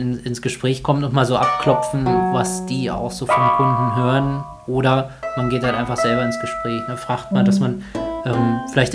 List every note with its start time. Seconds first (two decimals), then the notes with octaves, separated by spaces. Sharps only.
1.43 A#4 D5 F#5
1.64 D#5 A5
2.06 F#3
3.29 D#5 F5 B5 C#6 D6
5.23 E5
5.64 A#3 B3
5.98 E5
7.31 G3
7.95 E4
8.33 C4